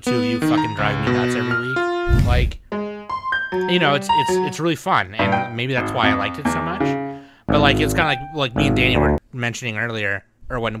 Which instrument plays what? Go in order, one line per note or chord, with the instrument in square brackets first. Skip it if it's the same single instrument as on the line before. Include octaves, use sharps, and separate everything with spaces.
[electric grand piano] B3
D#3
A#5
C#2
B2
F6
F4
[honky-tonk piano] G#3
C6
G6
F#3
G3
A#5
F#3
[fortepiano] G2
G5
G#1
F2
E2
C#3
[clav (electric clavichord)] G#1
G5
G#1
D2